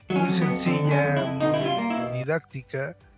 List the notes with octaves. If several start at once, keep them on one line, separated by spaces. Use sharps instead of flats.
F#3
C#4
F2
B3
F2
D3 C4
F2
C#4
F2
E4
F2
B2 D#4
E4
G3
F4
A#3
E4
B2